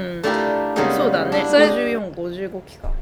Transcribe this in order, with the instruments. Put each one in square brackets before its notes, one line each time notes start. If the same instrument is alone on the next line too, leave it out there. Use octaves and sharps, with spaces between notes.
[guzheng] A3 D4 E4 F4 G4 A#4
C#3 G3 G#3 A#3 B3 D#4
D4 E4
G4 D#5